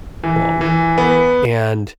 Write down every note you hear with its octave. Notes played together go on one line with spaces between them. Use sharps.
E3
E3
B3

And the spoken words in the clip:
wrong, and